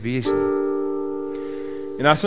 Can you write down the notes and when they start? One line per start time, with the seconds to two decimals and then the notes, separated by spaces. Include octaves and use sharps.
0.25 D4 G4 A4 A#4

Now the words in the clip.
wees nie. En as